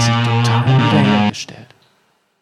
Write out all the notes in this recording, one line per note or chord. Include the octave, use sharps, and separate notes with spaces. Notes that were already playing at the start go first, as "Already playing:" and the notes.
Already playing: A#2
C3
A#2
G#2
G#2